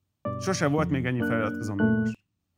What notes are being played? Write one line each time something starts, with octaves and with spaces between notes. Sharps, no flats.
G2 B2 D5
F2
F#2 A#3 D4 F#6
D2 A#2 A3 F#6